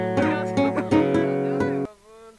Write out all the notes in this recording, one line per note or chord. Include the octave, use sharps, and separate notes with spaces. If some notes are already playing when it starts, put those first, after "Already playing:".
Already playing: A2 F#3
C#4
D#4
C#4
C#3 F#3 B3 D#4
E4
B4